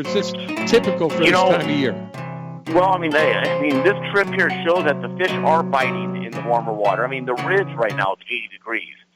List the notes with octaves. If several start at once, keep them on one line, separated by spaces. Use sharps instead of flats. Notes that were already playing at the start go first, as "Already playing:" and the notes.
A2 F#3 C5
D#4
A2 F#3 E4
C#4
C4
A2 F#3 C4
C4
A2 F#3 C#4
C3 E3
C3 E3 D#4
A4
C3 E3 C5
C5
C3 E3 C5
C3 F#3
F#5
C3 F#3 E5
C3 F#3 D#5
C3 F#3 D#5
C#3 E3
C#3 E3 E5
C#3 E3 F#5
C#3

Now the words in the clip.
is this typical for You this know, time of year? Well, I mean, they, I mean, this trip here shows that the fish are biting in the warmer water. I mean, the ridge right now is 80 degrees.